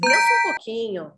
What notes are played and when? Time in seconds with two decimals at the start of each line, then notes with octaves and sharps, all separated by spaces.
0.03 A#5
0.07 G6
0.10 D7
0.13 B6